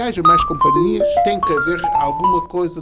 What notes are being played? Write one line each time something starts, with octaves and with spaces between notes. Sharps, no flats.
D#6
D6
C6
F4
D5
F5
C#6
F6
G#5
A5
B5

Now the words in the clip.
haja mais companhias, tem que haver alguma coisa